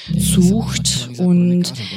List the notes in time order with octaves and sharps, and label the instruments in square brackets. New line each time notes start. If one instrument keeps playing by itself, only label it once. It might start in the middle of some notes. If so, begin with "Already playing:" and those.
[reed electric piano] C#2 C3 E3 G3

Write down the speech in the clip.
sucht und